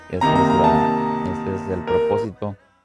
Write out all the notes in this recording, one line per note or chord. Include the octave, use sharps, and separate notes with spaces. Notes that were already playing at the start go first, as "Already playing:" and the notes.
C3 D#3 A#3 D#4 A#5
A#5
A#5
A5
A#4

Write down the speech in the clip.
Ese es, la, ese es el propósito